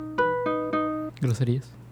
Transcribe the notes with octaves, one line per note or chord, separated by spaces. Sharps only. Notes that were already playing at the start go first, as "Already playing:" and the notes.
Already playing: D#4
B4
D#4
D#4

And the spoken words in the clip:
¿Groserías?